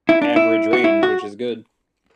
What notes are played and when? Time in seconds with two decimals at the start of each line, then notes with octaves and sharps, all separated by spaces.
0.09 E4
0.22 D4
0.36 E4
0.73 F#4
0.84 E4
1.03 F#4